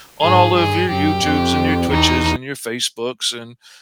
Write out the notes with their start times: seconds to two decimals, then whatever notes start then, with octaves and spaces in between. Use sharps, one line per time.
0.21 G#2 G#4
0.56 G2 G#4
0.89 F#2 G4
1.23 F2
1.91 E2 D#4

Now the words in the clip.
on all of your YouTubes and your Twitches and your Facebooks and